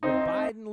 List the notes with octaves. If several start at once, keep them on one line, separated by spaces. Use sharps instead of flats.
C4 D#4